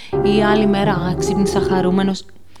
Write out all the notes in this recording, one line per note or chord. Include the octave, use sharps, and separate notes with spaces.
C#2 B2 G4
G4
E4
G4
D#2 C#3 E3
G4
G#4
G4
G#4
C#2 B2 G4
G#4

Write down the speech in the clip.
ή άλλη μέρα «Α, ξύπνησα χαρούμενος».